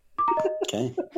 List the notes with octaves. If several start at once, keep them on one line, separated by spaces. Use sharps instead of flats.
D6
A#5
D#5